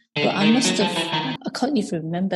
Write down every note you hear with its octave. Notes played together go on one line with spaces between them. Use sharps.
D3
D#3
F#3
F3
E3
D#3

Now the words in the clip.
but I must have, I, I, can't even remember.